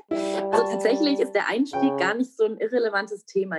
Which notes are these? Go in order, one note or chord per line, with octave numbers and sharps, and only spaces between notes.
G3 E4
A5 C#6
C#3 G5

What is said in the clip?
Also tatsächlich ist der Einstieg gar nicht so ein irrelevantes Thema.